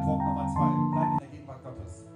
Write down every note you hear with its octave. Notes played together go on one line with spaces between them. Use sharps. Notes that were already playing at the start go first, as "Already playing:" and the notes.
Already playing: E2 D3 G3 C4 F5 A5
G5 A#5
D3 F3 A#3 D4 A5 C6
A#5
A5